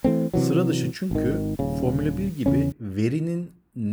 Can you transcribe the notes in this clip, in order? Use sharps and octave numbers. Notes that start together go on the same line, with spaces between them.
E3 A3 C4
C3 E3 F#3
G#1 D#3
D#1 C#3
E2 C#3 C#4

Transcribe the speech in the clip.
Sıra dışı çünkü Formula 1 gibi verinin